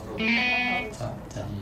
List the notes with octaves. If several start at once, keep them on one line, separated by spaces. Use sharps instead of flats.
A3
A#3
B3